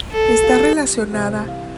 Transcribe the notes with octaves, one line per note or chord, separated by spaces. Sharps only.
A4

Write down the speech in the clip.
está relacionada